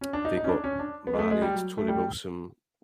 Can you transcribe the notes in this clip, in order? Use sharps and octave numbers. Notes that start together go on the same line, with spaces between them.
C#4
D4
D#4
D#4
C#4
D4
C#4
D4
B3
G#3
A3
G#3
G3
F#3
A3
G3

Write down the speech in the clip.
they got married. Tori Wilson